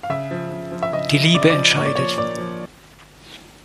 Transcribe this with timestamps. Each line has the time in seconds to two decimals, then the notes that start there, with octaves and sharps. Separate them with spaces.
0.03 F5
0.10 C#3 E5
0.31 F3
0.51 C#3
0.72 F3
0.83 E5
0.92 C#3 D#5
1.14 F3
1.34 C#3 D5
1.42 D#5
1.50 F3 D5
1.76 A#2 C#5
1.86 D5
1.95 F3 C#5
2.17 A#2 D5
2.38 F3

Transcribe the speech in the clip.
Die Liebe entscheidet.